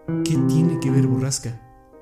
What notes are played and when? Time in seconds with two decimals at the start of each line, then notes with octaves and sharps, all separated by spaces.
0.08 E3
0.35 C3
0.61 E3
0.88 C3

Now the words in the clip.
¿Qué tiene que ver borrasca?